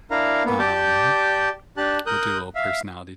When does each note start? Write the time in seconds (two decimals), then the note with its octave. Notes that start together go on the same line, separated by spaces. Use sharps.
0.11 D4 E4 A#4 F5 A#5
0.45 A#3 B3
0.59 G4 D5 A5 G6
1.77 D4 G4 A5 F#6
2.06 A#4 D#6 F#6 G6
2.55 E5 F5